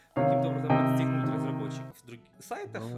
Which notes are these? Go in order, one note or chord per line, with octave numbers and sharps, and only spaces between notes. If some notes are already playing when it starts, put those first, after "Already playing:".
C3 D#3 C#5 F5
C3 D#3 D#5 G5
C3 D#3